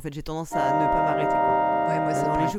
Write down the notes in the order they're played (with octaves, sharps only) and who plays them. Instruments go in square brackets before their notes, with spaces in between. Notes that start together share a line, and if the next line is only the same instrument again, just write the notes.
[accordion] D#2 C3 G3 D#4 F5 A#5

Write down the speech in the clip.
fait, j'ai tendance à ne pas m'arrêter quoi. Ouais, moi Euh, c'est dans les jeux